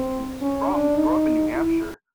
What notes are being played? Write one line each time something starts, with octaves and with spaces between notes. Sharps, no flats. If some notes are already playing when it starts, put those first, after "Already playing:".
Already playing: C4
C#4
D4
D#4
E4